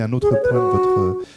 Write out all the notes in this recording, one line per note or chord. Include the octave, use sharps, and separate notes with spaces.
G#4
C#5
B4
F#4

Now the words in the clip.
un autre point de votre,